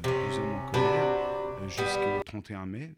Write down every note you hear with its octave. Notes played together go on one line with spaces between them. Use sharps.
C3 C#4
C3 D4 F#4 B4
G3 B3